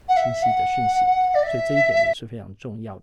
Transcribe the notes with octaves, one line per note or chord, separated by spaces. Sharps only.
F#5
E5
F#5
D5
E5